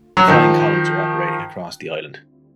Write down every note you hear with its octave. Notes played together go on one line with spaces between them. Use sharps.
F#3
D#3 F3